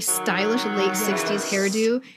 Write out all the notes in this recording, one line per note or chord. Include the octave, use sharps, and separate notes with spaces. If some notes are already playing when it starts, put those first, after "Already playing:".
D#3 F#3
C#3 E3
B2 D#3